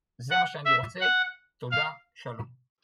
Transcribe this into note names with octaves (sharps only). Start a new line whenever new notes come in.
F#5
E5
F#5
F5